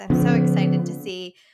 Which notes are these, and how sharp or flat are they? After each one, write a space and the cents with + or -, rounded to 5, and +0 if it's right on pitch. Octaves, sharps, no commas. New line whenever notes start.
D3 -45 F3 +0 B3 +30